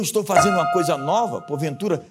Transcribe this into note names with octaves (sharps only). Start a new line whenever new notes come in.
F5 D#6